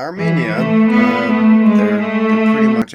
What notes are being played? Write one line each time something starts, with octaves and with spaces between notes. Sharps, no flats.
E3
A3
B3
A3
G#3
A3